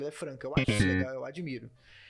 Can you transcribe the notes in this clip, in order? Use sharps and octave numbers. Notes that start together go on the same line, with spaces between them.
C3
G#2
F#2